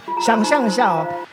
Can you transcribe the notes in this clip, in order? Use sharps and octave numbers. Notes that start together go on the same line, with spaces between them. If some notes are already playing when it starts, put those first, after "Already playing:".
F4
A#5
C5
C6
D#4 A#5
A#5
C5
F4 A#5
C5 F5